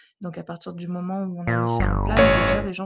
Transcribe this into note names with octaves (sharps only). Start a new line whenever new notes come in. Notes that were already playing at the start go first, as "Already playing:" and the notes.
A#2
G1
A1 C#5